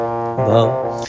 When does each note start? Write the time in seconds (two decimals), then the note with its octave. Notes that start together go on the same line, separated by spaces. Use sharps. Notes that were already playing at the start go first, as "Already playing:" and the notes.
Already playing: A#2
0.37 C3
0.49 A#2
0.63 C3
0.83 A#2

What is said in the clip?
ਭਾਵ,